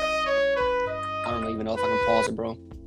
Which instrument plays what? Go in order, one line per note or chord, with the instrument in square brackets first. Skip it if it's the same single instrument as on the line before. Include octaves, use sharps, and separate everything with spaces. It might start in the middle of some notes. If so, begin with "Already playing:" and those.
Already playing: [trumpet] D#5
C#5
B4
D#5
B4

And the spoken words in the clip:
I don't even know if I can pause it, bro.